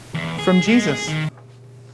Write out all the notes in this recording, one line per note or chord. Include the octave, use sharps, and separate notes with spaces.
E2
G#4
G#3
G#4
D#3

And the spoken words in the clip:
from Jesus.